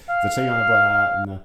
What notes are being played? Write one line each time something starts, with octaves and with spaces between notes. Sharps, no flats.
F5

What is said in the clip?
Zaczęli ona była na, na...